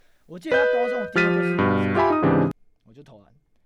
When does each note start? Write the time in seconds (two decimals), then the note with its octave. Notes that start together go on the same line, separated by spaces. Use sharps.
0.52 B4 D#5 G6
1.15 F3 G4 F6 A6 B6 D#7
1.58 G2 B2
1.95 F4 G4 E5 G#5 B5
2.10 D#4 D#6
2.22 G#2 C#3 E3 C4 D4 G4